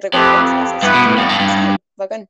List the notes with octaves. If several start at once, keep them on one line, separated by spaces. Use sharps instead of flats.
F2 A3 C4 G4 B4
G2 B3 E4 B4
B2
A2
F2
G2
G2